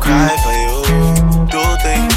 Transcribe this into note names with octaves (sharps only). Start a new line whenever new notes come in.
D#3 D4
A5
E3
F#5
A#3